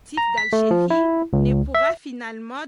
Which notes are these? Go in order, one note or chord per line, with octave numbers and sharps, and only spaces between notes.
A#5
B6
A3
F3
E4
C#2
E5